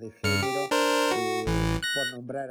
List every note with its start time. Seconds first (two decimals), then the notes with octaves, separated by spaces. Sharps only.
0.24 G2 F6 C#7
0.43 G4
0.71 D4 A#4 C5
1.11 F#4
1.46 A1 E3
1.83 F#6 A#6